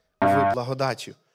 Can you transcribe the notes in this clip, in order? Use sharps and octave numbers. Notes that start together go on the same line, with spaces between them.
G2